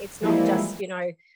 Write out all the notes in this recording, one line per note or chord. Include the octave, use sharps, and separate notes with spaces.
E3 F3 G3 G#3 A#3 E4